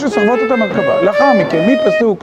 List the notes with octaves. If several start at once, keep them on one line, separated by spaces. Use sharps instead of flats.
G#4
A4
C5
C#5
D5
E5
D#5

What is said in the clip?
שסוחבות את המרכבה. לאחר מכן, מפסוק